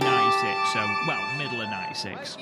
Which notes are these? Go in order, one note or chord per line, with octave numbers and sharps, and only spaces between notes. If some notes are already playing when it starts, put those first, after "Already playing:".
G4 A5 D6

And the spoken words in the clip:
96, so, well, middle of 96,